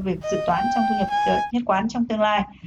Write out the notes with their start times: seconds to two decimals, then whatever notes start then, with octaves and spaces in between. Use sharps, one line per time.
0.23 D#5
0.53 G5
1.11 G#5